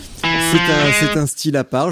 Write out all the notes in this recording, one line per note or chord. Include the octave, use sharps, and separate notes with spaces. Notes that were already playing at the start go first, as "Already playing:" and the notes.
E3
F3
A3
G#3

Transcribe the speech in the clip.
C'est un, c'est un style à part.